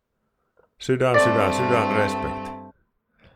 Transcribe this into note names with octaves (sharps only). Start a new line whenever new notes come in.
G2 A3 C4 D5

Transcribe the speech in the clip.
Sydän, sydän, sydän, respect.